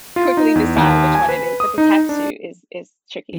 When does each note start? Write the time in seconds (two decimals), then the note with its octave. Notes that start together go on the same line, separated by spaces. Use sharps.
0.16 F4
0.37 D#4
0.56 E2
0.77 D#2
1.15 G#5
1.29 B4
1.60 D#6
1.78 D#4
2.09 D4